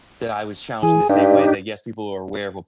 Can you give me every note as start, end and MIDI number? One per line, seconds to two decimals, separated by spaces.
0.83 1.01 52
0.83 1.06 68
1.09 1.47 43
1.09 1.54 62
1.09 1.54 63
1.09 1.54 67